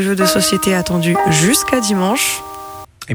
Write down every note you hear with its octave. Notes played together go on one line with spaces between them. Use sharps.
D#4
G4 A#5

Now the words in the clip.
jeux de société attendus jusqu'à dimanche. Et